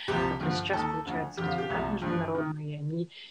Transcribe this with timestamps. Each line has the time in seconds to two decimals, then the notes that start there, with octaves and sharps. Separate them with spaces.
0.08 C2 C3 F3 G4
0.41 G2 D3 F3
0.73 D#2 D#3 A4
1.06 D2 D3 F3
1.37 F2 D3 F3 G4
1.47 F4
1.58 G4
1.70 C2 C3 F3
2.02 G2 F3
2.35 D#3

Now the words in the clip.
которые сейчас получают сертификат международный, и они